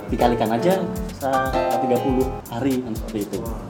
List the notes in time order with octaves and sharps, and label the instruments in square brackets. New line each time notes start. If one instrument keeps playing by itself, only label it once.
[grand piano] A4
F#3 A3
G5 D6 G6
[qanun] C4 F4 [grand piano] D#5 E5 A5
[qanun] G#3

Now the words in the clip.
Dikalikan aja sa- 30 hari seperti itu.